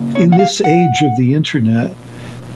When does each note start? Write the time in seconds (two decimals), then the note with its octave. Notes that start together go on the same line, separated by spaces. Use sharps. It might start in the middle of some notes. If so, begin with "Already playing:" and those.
Already playing: C#3 A#3
0.15 C#5
0.32 F#5
0.39 F5
0.64 F#5